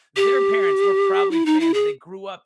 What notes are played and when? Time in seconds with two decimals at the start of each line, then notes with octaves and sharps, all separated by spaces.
0.16 G4
1.31 E4
1.46 D#4
1.60 E4
1.74 G#4